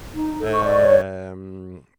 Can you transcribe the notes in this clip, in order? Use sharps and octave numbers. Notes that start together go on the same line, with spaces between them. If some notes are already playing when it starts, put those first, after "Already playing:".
D#4
A4
C#6
D5
C#5